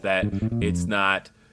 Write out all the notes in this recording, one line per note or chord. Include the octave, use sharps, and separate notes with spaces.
G#2
G2
A2
A#2
F2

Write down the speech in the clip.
that it's not